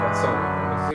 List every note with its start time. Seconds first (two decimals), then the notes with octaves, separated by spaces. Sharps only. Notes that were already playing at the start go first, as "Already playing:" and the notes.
Already playing: G2 E3 G#3 B4
0.32 F#2 D3 F#3